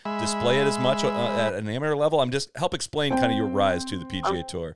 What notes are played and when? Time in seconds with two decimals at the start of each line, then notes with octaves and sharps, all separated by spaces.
0.05 G#3 E5 B5
3.11 C4 G5